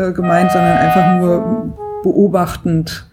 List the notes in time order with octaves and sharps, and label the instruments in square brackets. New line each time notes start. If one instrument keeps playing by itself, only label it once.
[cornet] D#5 [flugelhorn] F#5
[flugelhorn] A3
G#4